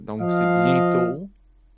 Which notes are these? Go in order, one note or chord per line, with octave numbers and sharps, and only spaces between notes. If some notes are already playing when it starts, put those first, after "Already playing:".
F3 D#5 F5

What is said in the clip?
Donc, c'est bientôt.